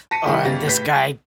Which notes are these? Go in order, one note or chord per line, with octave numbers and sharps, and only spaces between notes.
A5 A#6 B6 C#7 D#7
D#3 E4
G1 C#3 G4 A6 A#6
A2 B4 G6 B6